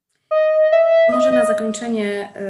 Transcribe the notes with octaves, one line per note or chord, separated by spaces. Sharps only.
D#5
E5
D#5
D#5